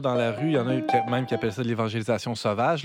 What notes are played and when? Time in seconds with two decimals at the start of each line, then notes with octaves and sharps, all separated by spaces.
0.15 D#5
0.38 F#4
0.54 F#3
0.69 D#4
0.89 G5
1.08 E3
1.32 E4